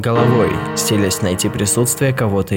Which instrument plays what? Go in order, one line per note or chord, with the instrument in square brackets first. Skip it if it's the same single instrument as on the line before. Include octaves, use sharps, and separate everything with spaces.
[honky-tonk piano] G#2 D#3 A3